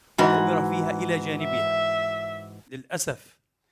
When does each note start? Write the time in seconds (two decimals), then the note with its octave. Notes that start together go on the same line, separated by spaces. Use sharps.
0.18 G#2 E3 F#4
1.43 E5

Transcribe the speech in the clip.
وقبر فيها إلى جانبها. للأسف